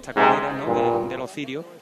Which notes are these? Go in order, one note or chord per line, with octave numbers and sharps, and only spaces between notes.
G#2 C3
G2 A#2